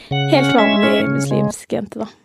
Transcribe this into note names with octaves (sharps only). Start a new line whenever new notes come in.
C#3 F#5
C#4
G#3 E5
C#4
C#3
G#3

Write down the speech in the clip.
helt vanlig muslimsk jente, da.